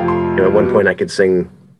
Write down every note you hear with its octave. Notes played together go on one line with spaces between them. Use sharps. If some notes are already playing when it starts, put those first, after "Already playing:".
Already playing: F2 C3 F3 A3 F5 G5
C6
B2 G3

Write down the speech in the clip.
you know, at one point I could sing